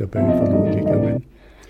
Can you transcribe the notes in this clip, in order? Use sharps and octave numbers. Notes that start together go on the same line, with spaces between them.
E2 C3 F3 E5
D#5
D5
G2 D#3 F#3 A3 D#5
D#5
D2 C3 E3 D5